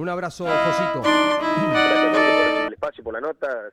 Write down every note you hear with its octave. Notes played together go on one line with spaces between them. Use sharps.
E4 D#5 F5
D4 D#4 D5 C6
D#4 E4 D#5
D5 F#5
A4 D5